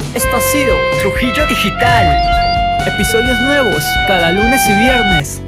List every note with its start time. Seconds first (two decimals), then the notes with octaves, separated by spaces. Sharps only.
0.21 C5
1.25 E5
1.76 F5
2.28 F5
2.80 F#5
3.84 F#5
4.36 G5
4.89 F#5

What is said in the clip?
esto ha sido Trujillo Digital. Episodios nuevos cada lunes y viernes